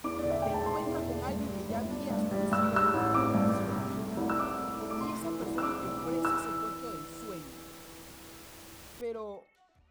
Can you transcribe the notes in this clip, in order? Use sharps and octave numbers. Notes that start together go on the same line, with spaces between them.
E2 D6
D5
D3
E5
E1 G5
A5
E1 C6
E2
D3
G2
G3
G1
D4
G2
G3
G2 E6
G3 E6
A1
C4 D6
G2
G3
C3
A3
C2
E6
C4 D6
C3
A3
D6
C3 C6
E3
C2
E6
C4 D6
C3
E3
E6